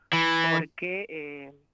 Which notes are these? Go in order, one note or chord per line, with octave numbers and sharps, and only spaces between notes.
E3